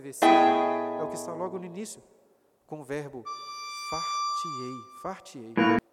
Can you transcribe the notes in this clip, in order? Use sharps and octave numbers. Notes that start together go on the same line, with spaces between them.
A2 B3 G#4 D#5 E5 G5
D6
A2 A#3 F#4